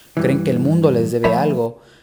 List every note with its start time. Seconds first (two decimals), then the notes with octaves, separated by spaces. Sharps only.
0.17 G2 E3
1.24 F3 A3 C#5 E5 B5